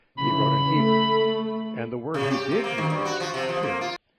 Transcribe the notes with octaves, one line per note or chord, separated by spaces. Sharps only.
C#3 E3 B5
A3
C3
G4
C3
A#3
D#3
G2
F#4
F3
C3
F3
A#3
F4